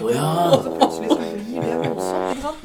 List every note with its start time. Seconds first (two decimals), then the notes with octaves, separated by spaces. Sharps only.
0.20 F#2
0.63 E2
1.52 E2
1.96 F#2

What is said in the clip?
Å, ja. Og så plutselig så blir det voldsomt. ikke sant?